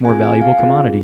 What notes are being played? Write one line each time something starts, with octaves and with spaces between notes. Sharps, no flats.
C4 F4 G#4 G#5
G#5
F5
C4 F4 G#4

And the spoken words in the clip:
more valuable commodity.